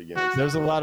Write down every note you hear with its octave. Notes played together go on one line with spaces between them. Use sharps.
F#4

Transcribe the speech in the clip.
against. There's a lot